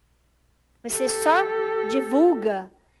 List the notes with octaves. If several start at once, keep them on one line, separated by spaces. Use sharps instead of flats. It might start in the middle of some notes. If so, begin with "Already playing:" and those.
G4 A4